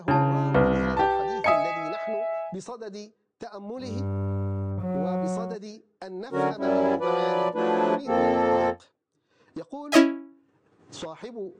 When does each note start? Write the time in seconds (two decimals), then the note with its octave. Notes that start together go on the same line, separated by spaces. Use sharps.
0.08 C#3 D4 E4 A5
0.54 C2 B4
0.97 G4 A5
1.44 D#5 E5 G#5 D#6 C#7
3.81 G2
4.81 F#3
6.32 D3 F#3 C#4 F#4 A#4
6.59 F#2 F#3 G3 C#4 E4
7.01 F3 F#3 B4 D5
7.55 F3 F#3 A3 D4 E4 B4
8.07 F2 F3 A#3 C4 A4
9.92 C#4 E4 C#5 D#5 E5 G#5